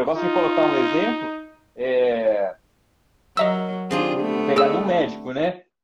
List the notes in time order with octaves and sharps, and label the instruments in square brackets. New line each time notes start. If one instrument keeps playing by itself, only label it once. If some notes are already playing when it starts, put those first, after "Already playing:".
[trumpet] D#4 [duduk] F4
[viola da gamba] F#3 [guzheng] A#4 [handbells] D#5 E5 E6
[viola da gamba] D#3 F4 G#4 [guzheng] C4 D4 G4
[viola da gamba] D3 A3 B3
[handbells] G#4 E6 [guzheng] D#5 E5